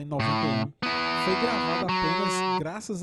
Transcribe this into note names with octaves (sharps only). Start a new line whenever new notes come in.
A2
B3 E4
F#3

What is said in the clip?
em 91, foi gravado apenas graças